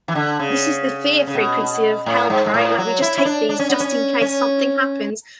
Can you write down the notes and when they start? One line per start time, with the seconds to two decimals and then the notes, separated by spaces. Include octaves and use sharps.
0.08 E3
0.15 D3
0.39 C#3
1.27 C#3
1.35 B2
2.06 A2
2.30 G#2
2.46 G#2
2.54 A2
2.78 F#3
3.02 E4
3.17 E4
3.25 D4
3.49 D4
3.59 C#4
3.69 B3
3.80 C#4
4.21 C#4